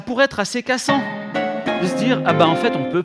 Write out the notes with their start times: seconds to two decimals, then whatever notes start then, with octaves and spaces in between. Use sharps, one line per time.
0.89 E3 G#3 C#4 D#5 A5
1.34 A3 D4 C#5 E5 F#5
1.66 E2 A3 C#4 F4 D#5 G#5
1.84 D#2 C4
2.28 A2 G3 C4 F4 A4
2.45 C4 D4 F4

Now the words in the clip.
pourrait être assez cassant de se dire ah ben en fait on peut